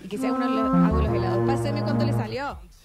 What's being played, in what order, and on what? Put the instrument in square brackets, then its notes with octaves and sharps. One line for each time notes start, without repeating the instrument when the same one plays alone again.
[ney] C4
[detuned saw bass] F3
[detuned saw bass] D2 [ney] F#4
[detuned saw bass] A#2 [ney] F4
[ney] G#3